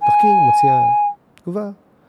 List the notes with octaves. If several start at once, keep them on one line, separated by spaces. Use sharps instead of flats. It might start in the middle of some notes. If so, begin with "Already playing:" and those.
G#5